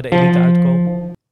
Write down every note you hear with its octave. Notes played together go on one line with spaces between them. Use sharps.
F3